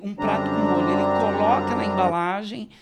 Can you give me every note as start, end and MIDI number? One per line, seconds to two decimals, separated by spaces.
0.19 2.09 42
0.19 2.09 50
0.19 2.09 55
0.19 2.09 60
0.19 2.09 62
0.19 2.09 82